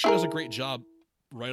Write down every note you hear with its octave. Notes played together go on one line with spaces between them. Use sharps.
E4 G#4 A#4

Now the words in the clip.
she does a great job right